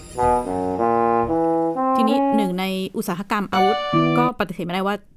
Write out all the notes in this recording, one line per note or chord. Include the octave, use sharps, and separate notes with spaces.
B2
F#2
A#2
E3
C4
C#4
D5 F#5
D#3 B3 E4 D6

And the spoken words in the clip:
ทีนี้หนึ่งในอุตสาหกรรมอาวุธก็ปฏิเสธไม่ได้ว่า